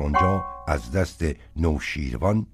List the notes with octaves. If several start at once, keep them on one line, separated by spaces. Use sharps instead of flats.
C#5 F#5 G5 C6 C#6